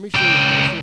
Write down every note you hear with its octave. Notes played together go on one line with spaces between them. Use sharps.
C#2 G5